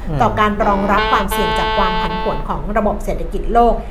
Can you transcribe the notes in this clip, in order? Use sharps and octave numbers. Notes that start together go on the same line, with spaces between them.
D2
A3
A3
A3